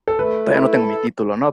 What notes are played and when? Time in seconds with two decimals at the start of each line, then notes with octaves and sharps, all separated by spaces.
0.08 A4
0.18 A3 B4
0.46 E4
0.73 A4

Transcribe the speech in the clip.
Todavía no tengo mi título, ¿no?